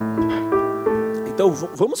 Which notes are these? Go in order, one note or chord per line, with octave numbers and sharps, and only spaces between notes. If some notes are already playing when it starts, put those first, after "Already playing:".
Already playing: A2
E4
G4
A3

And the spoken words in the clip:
Então, vamos